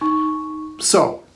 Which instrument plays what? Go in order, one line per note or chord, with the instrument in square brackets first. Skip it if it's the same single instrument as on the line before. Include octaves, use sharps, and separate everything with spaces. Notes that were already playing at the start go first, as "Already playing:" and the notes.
[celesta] D#4 C#6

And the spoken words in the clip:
So,